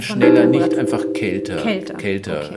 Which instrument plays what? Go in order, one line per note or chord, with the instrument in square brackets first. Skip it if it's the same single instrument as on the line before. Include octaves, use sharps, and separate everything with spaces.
[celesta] D#4 E4 G4 B4 C5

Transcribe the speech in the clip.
Sinne von schneller nicht, einfach kälter. Kälter. Kälter, okay.